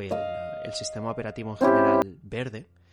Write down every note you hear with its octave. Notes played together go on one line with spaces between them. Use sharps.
D#5 F5
C4 C#4 E4 G4